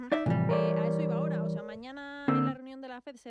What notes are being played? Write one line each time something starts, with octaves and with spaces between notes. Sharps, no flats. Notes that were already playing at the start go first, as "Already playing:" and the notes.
D#4 D5 E5
A2 C3 E3 F3 G3
A#4 C#5 D5
D3 A#3 C4 E6